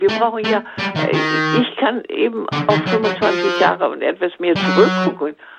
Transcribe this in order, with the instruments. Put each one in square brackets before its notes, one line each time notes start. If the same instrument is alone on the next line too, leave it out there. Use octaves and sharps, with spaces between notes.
[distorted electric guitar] A3
A3
G3
D#3
D#3
D3
D#3
F#3
F#3
F3
G3
F#3